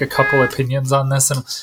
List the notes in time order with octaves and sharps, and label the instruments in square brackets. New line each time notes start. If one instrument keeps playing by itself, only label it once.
[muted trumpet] G#4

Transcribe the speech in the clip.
a couple opinions on this and